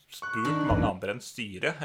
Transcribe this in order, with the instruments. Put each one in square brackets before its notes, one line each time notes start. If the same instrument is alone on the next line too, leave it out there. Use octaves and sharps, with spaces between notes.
[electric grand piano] C#6 F#6
[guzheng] D#3 D4
[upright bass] F#2 [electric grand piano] E3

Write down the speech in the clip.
spurt mange andre enn styret.